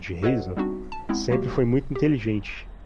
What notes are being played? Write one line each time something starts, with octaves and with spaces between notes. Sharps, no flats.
F#4 A4 B4 C#5 D#5 F#5
G3 B3 C4 D4 D#4 F#4
A5
G#3 B3 C4 E4
F#3 G#3 A#3 F#4 G4
G4